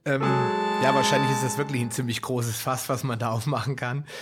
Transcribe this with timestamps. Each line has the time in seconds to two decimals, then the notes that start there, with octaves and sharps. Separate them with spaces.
0.20 F#3 G#3 G#4 A4 A5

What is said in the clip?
Ähm ja, wahrscheinlich ist das wirklich ein ziemlich großes Fass, was man da aufmachen kann.